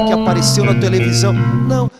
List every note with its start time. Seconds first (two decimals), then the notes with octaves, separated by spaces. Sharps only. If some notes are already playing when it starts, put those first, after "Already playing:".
Already playing: A3
0.26 C2
0.64 A#2
1.00 A#2
1.37 C2